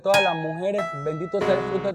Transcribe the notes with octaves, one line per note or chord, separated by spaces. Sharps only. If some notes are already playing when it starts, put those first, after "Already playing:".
G#5 A#5
E5
C2 F#3 G#3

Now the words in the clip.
todas las mujeres, bendito sea el fruto de